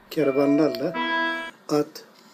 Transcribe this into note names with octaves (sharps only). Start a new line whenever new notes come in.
E5 D7
B3 E4 A#4 B5